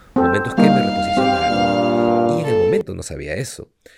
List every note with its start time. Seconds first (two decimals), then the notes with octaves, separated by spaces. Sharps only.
0.16 C4 A4
0.58 G3 A#3 D#4 F5
1.17 C4 G4
1.48 G2 A#2
2.44 A4